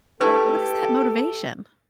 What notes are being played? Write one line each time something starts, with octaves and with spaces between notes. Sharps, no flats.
G#3 A3 E4 G4 A4 B4 A5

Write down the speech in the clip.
what what is that motivation?